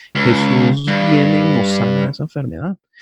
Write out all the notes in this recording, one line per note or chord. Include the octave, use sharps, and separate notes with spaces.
C#2
G2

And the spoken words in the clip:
Jesús viene y nos sana de esa enfermedad.